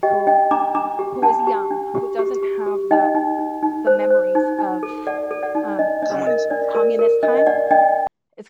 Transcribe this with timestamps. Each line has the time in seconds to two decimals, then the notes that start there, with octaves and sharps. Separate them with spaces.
0.03 G4 D#5 G5
0.27 D4 D#5 G5
0.51 D4 A#5 D6
0.75 D4 A#5 D6
0.99 G4
1.22 D4 F#5 A5
1.47 G4
1.71 D4
1.95 G4
2.19 G4
2.43 G4
2.66 G4
2.91 D#4 D#5 G5
3.15 D#4
3.39 D#4
3.63 D#4
3.87 C5
4.11 C5
4.35 D#4
4.59 D#4
4.83 A4
5.07 A4 D5 F#5
5.31 A4
5.43 D5 F#5
5.55 D#4
5.79 D4 D#5
6.02 D4 D#5
6.26 A#4 D#5
6.50 D4 D5
6.75 A#4
6.99 A#4
7.23 D4 D#5
7.37 D#5
7.47 D4 D5 F#5
7.71 D4 D#5 G5